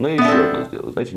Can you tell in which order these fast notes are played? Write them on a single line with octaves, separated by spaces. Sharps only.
B3 E5 D4 A4 C4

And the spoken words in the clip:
Но я еще одно сделаю. Знаете,